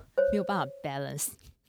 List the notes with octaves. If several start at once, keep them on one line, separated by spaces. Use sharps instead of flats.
C5 C#5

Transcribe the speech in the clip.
没有办法 balance，